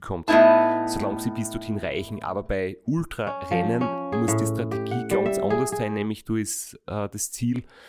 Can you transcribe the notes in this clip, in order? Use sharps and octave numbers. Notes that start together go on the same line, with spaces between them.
A2 A3 B3 D#4 E4 A5
C#4
F3
C#4
G#4
A2
G4
F#5
G3
E5
G#4
G#4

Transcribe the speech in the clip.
kommt, solange sie bis dorthin reichen. Aber bei Ultrarennen muss die Strategie ganz anders sein, nämlich du ist äh, das Ziel,